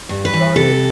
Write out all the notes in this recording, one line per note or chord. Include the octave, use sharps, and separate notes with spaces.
G2
B4
E3
C3 A4